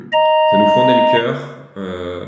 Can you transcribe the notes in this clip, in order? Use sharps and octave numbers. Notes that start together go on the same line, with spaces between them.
D#5 A#5